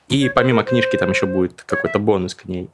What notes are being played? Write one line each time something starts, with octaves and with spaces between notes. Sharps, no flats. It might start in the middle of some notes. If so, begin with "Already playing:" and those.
C#5
C5
A#4
C5
C#5
E5